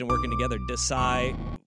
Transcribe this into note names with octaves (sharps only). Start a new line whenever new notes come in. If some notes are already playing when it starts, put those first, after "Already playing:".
B1 D6
E1 D#2 G#2 C#6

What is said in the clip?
in working together. Desai